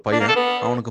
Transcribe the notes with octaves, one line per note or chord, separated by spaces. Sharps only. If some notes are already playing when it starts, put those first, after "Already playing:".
D4
A#3
A4
B3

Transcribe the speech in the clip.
பையன் அவனுக்கு